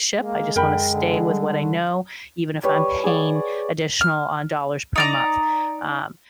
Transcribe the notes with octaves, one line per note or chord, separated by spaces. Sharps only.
G#3 A#3
F#2 D3 A#4 G5 B5
D3
G3
G3 B4 C#5
G#4 C#5 D5 F#5
F6
D#4 D5 A#5